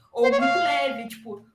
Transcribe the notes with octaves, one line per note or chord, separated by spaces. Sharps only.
C5
C#5
F5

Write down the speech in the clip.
ou muito leve, tipo,